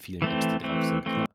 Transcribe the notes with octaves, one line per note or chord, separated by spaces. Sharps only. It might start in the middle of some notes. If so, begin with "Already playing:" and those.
E3 A3 C4
E3 A3 C4
E3 A3 C4